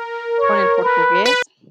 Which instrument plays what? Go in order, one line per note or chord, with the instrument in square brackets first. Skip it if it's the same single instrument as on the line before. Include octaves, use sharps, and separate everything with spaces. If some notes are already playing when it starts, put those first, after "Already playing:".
Already playing: [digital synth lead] A#4
[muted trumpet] C#5
B4
[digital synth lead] B4